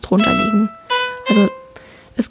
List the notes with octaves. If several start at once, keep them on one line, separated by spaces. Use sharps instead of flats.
E5
B4
C5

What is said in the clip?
drunter liegen. Also es